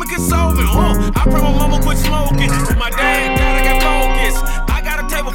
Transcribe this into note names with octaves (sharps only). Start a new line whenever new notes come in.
F2
G2 F3 G3 G#3
F#2 C#3 G#3 C4
D#1 C#3
C4 G4